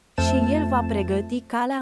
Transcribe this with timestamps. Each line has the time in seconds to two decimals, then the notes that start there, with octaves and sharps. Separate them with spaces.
0.18 F2 A3 C5 A5 A6 E7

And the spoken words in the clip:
și el va pregăti calea